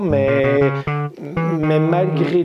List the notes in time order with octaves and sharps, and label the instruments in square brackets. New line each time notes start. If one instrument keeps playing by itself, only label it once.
[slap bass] G#2
A#2
B2
C#3
D3
E3
D#3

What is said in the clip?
mais mais malgré